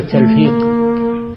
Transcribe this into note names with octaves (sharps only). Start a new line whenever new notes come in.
A3
A#3